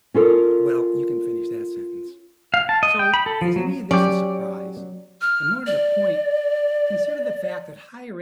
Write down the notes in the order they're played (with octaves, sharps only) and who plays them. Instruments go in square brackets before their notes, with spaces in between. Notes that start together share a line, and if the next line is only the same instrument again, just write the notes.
[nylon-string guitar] C#4 F4 A4 A#4
[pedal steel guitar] F5
A5
D#5
G5
B5
A4
F3
F#3
[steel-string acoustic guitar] F#3 [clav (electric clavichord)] C#4 G4 [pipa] D5
[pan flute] F6
D5